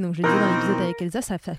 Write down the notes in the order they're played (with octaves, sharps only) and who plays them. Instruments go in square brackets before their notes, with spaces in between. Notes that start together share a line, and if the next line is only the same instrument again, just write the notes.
[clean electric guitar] B2 E3 [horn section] C4 D#4 [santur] A#4